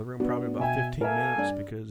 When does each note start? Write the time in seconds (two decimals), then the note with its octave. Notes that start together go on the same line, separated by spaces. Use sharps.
0.20 B3 D4 F#4
0.59 B2 E5 G5 G#5
1.01 A#3 A4 A#4 E5 G#5
1.38 G2 D5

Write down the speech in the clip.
the room probably about 15 minutes because